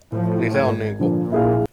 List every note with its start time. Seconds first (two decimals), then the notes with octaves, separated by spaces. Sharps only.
0.12 A2 F3
0.55 G#1 G#6
0.99 A#2 D3 F3
1.32 A#1 E4 G#4 F5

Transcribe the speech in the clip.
Niin se on niin kuin,